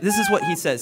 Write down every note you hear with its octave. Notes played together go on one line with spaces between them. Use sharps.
G#5
G5
G#5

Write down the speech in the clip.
This is what he says.